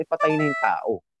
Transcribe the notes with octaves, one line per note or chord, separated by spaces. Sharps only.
D5
A5
E5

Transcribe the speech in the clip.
Eh, patay na yung tao.